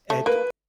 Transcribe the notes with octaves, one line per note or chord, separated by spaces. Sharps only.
A3
A#3 B4